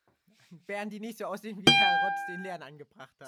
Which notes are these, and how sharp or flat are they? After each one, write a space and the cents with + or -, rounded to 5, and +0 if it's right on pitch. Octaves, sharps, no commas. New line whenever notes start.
G5 +30